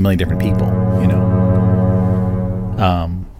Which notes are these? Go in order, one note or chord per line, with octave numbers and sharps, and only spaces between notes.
F#2 A2